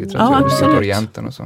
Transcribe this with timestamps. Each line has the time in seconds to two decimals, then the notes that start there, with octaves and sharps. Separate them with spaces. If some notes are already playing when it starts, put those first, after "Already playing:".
Already playing: G3
0.15 C3
0.40 C#3 C#5
0.51 D#5
0.61 C#5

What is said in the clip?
litteratur ja, beskrivit Orienten och så.